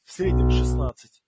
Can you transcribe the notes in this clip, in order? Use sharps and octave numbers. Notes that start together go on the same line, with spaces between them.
B1